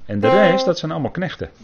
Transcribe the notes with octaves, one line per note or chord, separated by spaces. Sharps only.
C4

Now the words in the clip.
En de rest, dat zijn allemaal knechten.